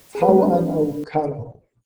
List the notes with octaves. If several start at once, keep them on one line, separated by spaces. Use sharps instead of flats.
G#4
B4
G#3
C4
D4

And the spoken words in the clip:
طوعا او کرها.